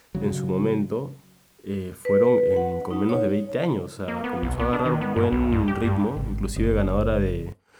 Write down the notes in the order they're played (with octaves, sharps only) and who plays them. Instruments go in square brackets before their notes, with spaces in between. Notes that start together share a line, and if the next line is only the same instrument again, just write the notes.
[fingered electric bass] C#3 F#3
[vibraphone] B4
F#5
D#4
C#5
[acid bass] A#3
B3
B1
B3
D4
D#3
B3
G2
B1
G2
G4
G2
[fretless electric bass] G#1
F#1